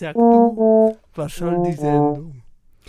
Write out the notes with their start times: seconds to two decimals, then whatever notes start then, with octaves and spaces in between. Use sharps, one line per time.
0.17 A#3
0.58 A3
1.39 F3
1.80 D3